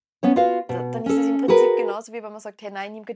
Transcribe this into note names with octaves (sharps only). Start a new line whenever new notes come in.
B3 C#4 C#5
F4 F#4 B4 F5
B2
C#4 A4
F#4 G#4 A#4 B4